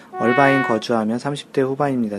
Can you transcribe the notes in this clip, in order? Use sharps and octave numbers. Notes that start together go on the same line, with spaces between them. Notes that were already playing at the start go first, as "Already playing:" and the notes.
F#4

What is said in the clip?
얼바인 거주하는 30대 후반입니다.